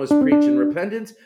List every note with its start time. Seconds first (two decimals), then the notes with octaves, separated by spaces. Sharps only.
0.11 D4
0.21 C4
0.32 D4